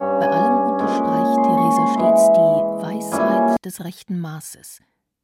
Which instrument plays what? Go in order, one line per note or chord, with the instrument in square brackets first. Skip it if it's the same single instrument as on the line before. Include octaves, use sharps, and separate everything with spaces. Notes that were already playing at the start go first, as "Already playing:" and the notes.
Already playing: [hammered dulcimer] G2 G3 C#4 C#5
G#5
A#2 G#3 C#4
C6
C#6
C6
E3 G#3 E4
A#2 G3 C#4 E4 G#5